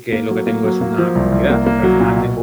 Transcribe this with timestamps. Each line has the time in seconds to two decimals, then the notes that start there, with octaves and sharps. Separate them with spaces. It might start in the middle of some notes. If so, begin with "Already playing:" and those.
0.12 A#3
0.30 F#3
0.47 A#3
0.64 F#3
0.81 A#3
0.98 F3
1.15 C2
1.32 C2
1.50 A#3
1.67 A#3
1.83 F#3
2.00 A#2
2.17 B2